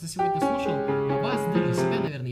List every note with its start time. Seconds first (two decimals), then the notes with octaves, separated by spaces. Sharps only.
0.19 G4
0.42 C#4
0.65 G#3
0.88 C#3
1.09 C#4
1.32 G#3
1.55 F3
1.77 C3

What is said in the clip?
сегодня слушал а, вас, да и себя, наверное,